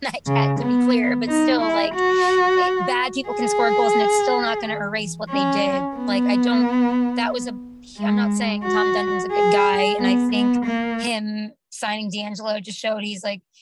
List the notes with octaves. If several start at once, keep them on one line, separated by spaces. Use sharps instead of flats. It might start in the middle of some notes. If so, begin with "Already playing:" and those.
C#3
B3
D#4
E4
F#4
G#4
C#4
B3
G#3
F#4
G#4
B3
B3
A#3